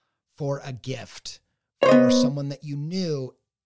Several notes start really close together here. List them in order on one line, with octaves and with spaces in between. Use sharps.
C#5 C5 D#5 B3